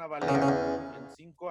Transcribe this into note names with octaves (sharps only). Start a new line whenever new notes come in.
E2
C#3
E2
C#3
E2